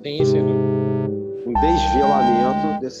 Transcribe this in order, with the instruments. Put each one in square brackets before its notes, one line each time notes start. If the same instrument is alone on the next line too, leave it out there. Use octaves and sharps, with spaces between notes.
[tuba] G#2 [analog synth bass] C3 [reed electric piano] G4
[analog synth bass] C2 [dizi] G5 [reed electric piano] A5
[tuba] D2 [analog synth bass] G#3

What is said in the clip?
disso. Sim, sem dúvida. Um desvelamento desse